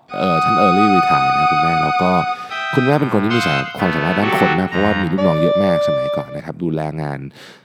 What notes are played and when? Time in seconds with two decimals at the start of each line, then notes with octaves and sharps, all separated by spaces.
0.15 F#5 D#6
2.50 E5 G5 D#6
2.95 A2
3.30 F5 F#5 C6 D#6 E6 G6
3.77 A3 B3
4.21 F#3 F#4 G4 A4
4.71 F2 A#5
5.18 D5